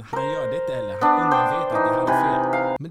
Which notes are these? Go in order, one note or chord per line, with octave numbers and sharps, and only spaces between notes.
A#4 C5
B3 D4
C5 G5 D6
E3 D#4
C3 B4 G#5
F5